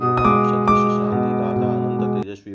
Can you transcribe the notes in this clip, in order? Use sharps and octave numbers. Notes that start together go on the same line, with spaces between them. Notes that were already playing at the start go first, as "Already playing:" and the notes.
Already playing: B2 D#6
D#6
G#3 D6
G#3 D6
B2
B2
G#3